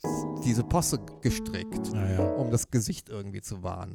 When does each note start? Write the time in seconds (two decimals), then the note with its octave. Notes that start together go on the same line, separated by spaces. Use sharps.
0.04 A1 E2 D#3 A#3 G#5 B5
1.28 A3
1.71 F#2 A2
2.19 D#4 A4 B4 C#5 D5 E5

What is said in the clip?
diese Posse gestrickt, Naja. um das Gesicht irgendwie zu wahren.